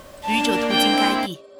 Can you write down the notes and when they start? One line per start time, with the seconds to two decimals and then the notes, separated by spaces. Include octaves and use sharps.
0.24 A#3 D4 A5
0.70 C4 E4 G5